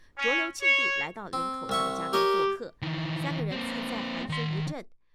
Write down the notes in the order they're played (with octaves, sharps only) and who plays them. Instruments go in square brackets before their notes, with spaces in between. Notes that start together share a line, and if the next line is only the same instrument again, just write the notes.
[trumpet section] C#4
C#5
[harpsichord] C4
C2 E5 C#6
[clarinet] G4 [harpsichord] A#4 C#5 D#5
[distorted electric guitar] D#3 E3
A#3 C4
D#3 C6